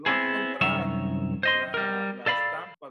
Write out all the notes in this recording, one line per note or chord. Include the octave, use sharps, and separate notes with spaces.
B3 C4 E4 G#4
C2 F#2 D#3 C#5 E5
C5 D#5 C6
G3 A#4
A4 D5 F5 B5